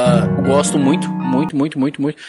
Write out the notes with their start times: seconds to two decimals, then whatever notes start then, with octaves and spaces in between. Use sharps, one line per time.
0.05 F#2 D#3 F#3 G3 F#4 A6
0.20 A#2 B3
0.44 B4 F5
0.64 F#3 A#3 D4 D#4
0.80 C#4 D#4 G#5 A5 B5
1.20 F#5 A5 A#5 D#6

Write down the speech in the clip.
Eu gosto muito, muito, muito, muito, muito.